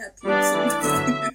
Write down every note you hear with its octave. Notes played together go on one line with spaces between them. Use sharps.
G3 B3 D4 D5
E3 A3 D4
D3 F#3 B3 E5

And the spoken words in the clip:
از پیرسون تو خونه